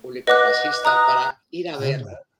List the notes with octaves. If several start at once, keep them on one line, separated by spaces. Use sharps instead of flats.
B4 D#5 F#5 D6 F#6
D#5 A#5 D#6 F#6